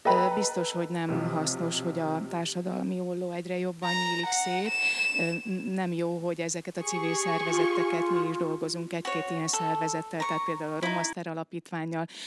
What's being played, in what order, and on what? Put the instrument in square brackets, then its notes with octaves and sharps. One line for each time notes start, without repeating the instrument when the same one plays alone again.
[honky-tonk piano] A4 B4 A#5 [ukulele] D#5 G5 B5
[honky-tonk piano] B1 C3 F3
[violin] A#5
F#5
E7
[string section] G4 G#4 C#6
[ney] F4
[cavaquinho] F#4 C#5
A4
A#5 C#6
D#4 E4